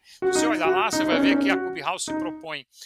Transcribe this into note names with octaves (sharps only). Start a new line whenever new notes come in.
F#4
D#4
F#4
D#4
D#4
C#4
D#4
C#4
F#4
D#4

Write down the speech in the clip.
Se você olhar lá, você vai ver que a Clubhouse se propõe